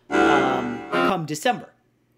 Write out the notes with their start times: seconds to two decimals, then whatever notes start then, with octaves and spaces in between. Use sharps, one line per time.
0.11 D2 D3 G3 B3 E4
0.92 C#3 F3 G#3 C4